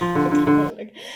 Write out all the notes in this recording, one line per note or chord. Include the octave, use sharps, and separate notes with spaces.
F3
D3
D3
D3